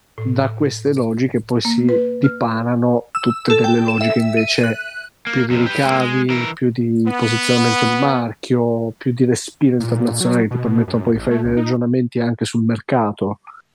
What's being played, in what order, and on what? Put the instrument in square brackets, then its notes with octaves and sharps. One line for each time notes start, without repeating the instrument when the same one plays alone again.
[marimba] A2
A#3
B4
F6
[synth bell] E6
A4
G5
E7
E5
D#7
F#6
[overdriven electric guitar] A#3
F2 C3
G4 B4
G#3 A#3
G#3
E3 A#4
[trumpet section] B3
[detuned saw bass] A#2
F#3
B2
F#2
A1
A3
C#2
D#4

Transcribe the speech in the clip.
da queste logiche poi si dipanano tutte delle logiche invece più di ricavi, più di posizionamento di marchio, più di respiro internazionale che ti permettono poi di fare dei ragionamenti anche sul mercato,